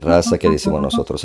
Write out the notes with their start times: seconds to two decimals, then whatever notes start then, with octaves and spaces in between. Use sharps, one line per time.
0.08 C4
0.26 A#3
0.46 G#3
0.65 G3
0.78 G#3
0.93 A#3